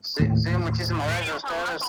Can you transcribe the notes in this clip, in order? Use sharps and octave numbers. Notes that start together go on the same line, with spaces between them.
D#2 A2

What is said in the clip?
Sí, sí, muchísimas gracias a ustedes.